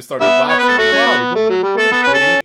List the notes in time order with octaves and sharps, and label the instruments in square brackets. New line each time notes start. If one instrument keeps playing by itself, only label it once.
[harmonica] D3 G3 B3 [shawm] E5
[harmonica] B3 [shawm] C#5
[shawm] B4
[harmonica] B3
[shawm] A4
[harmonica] A3 [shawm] F#4
[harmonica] C#4
B3
A3
F#3
G3
[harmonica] A3 [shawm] A4
[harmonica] B3 [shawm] A4
[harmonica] C#4 [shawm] B4
[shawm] A4
[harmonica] C#4